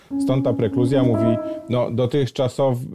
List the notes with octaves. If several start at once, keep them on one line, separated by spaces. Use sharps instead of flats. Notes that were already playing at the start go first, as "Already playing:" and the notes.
C#4
C#4
C#4
D#4
E4
D#4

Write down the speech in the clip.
Stąd ta prekluzja mówi, no dotychczasow,